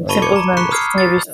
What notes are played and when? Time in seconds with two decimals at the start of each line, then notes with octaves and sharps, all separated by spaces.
0.09 A5 B5 C#6 D#7 G7
0.22 D6 G#6 C#7
0.36 A#5
0.57 B5 C#6 F#6 B6 C#7 E7
0.71 B5 D#6 F6 G#6 C7
0.98 A6